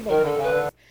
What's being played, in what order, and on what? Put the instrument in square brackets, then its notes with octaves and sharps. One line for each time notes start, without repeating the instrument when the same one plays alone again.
[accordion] D#3 [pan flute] A#4
[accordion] D3 [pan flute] A4
[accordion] C#3
[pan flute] B4
[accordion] D3